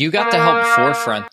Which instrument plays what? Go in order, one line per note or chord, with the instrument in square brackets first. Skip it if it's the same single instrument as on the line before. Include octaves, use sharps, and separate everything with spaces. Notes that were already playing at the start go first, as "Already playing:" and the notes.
[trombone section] A#3